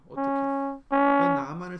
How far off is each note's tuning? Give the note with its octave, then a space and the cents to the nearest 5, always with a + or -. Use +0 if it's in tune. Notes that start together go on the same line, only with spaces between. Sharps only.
C#4 -10
C#4 +20